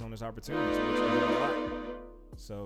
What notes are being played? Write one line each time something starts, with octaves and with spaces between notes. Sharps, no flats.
A3 B3 D#4 F4 B4 D5